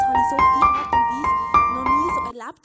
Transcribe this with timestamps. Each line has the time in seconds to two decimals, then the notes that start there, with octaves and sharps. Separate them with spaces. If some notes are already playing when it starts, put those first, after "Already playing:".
Already playing: G5
0.15 A#5
0.39 C6
0.62 D6
0.93 A#5
1.24 C6
1.54 D6
1.86 C6
2.09 C6